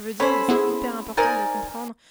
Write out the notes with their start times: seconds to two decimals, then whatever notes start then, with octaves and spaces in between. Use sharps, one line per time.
0.20 C#4 A4 C5 C#5 B5
0.49 B3 E4 G#4
1.17 D#4 A#4 C5 D5 G#5 A#5